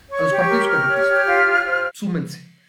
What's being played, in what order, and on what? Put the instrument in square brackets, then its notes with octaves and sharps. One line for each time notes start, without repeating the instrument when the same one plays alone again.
[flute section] C#5 C#6
G4
C#6
A#4
G4 F6
C#5
F6
G4
F4
F4
C5